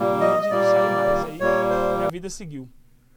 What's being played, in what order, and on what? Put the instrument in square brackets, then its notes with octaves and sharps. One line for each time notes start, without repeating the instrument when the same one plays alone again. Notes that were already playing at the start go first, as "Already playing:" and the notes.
Already playing: [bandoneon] A#2 G3 A#3
D#5
D#5
A#2 G3 A#3 D5
A#2 G3 A#3 C#5
C5